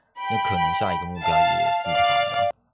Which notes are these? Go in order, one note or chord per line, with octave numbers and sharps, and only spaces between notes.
G5 B5
F5 A5
D5 F5